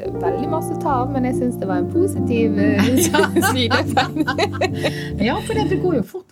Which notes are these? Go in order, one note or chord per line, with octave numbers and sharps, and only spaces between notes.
A#1 G4
A#4
G4
A#2 F3
A#1
A#2 F3
D4
G1 F4
D4
G2 F3 C4
D4
G1 D4
C4
C4
G2 F3
G1
F2 D3 F3
G1
F2 D3 F3
F1
F2 D3